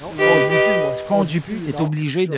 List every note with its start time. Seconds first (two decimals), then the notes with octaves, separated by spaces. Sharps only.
0.18 G4 B4 D#5
0.49 G4 B4 D#5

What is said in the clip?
Non, je ou- conduis plus, moi. Tu Je conduis plus, tu es non. obligé Je de.